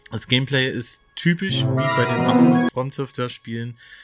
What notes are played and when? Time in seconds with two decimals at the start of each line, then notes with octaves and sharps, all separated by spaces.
1.49 A2 C3
1.76 E5 B5 D6 F6 A#6 C7
2.01 B2 B3 A#4 D#7
2.16 B2 E3 B3 C4
2.38 E4 F#4 C5
2.51 C#6 G#6